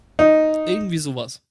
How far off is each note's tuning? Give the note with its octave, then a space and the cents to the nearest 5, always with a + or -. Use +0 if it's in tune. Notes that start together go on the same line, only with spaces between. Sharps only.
D#4 +0